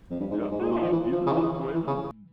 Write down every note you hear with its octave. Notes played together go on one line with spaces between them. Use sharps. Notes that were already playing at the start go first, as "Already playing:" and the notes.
F2
G2
G#2
G#2
G#2
A#2
A#2
F3
E3
F3
C#3
E3
E3
C#3